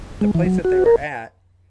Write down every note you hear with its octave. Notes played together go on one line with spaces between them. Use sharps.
G#3
E3
F#3
F#4
A#4